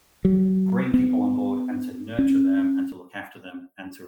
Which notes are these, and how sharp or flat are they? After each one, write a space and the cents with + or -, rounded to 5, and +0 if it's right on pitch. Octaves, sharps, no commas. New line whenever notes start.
F#3 +35
B3 +40
C#4 -25